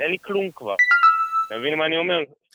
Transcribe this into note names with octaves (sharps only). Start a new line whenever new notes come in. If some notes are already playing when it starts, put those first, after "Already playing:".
B6
F6
E6